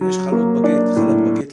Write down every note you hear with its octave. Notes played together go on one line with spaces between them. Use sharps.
F#3
A#3
D4
A2